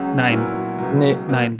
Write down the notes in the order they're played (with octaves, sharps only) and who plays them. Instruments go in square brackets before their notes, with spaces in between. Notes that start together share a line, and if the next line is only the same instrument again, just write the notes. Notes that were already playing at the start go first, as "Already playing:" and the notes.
Already playing: [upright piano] C#2 C#3 F#3 C#4 F#4
A#2 F#3 B3 E4 A#4
C#2 B2 F#3
B2 A#3